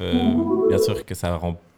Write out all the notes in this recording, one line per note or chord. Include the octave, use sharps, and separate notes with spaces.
B3
A3
E4
F#4
A4
B4
A4